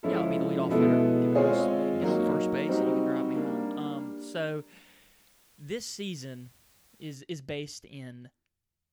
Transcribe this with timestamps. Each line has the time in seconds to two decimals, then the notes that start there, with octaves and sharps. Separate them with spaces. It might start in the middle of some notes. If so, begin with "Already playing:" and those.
0.03 F3 G#3 C#4 E4 A4
0.69 B2 G#3 B3 E4 A4
1.35 G#3 C4 F4 G#4 C#5
2.02 F#3 A#3 D#4 F#4
2.68 G3 C4 D#4 F#4
3.34 G3 A#3 D4